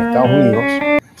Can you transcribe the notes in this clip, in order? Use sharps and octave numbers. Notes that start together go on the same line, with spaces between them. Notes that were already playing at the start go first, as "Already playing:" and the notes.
Already playing: A#3
G3
C#4
D4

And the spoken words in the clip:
Estados Unidos,